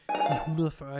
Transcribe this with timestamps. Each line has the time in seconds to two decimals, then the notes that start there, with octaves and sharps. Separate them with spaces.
0.09 G#5
0.15 A#5
0.20 G#5
0.26 F5
0.32 A5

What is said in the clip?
de 140